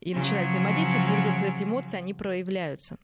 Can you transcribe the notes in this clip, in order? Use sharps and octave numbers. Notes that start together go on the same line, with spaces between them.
C#3 F3 F#3